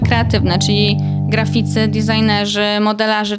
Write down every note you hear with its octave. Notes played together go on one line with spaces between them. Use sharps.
F2 A2 D#3 A3
G2 D3